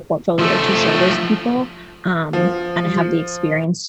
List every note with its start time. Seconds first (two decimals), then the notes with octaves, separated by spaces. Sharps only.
0.39 F3 A3
2.33 F3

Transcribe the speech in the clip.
portfolio to show those people. Um, and mm-hmm. I have the experience